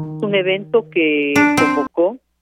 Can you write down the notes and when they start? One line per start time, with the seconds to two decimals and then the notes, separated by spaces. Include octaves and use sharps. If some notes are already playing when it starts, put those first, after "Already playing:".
Already playing: D#3
1.36 D4
1.57 C4